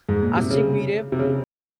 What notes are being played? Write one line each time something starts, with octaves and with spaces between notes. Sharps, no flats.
G#2
A#2
C3
C#3
C3
C#3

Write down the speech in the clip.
A seguire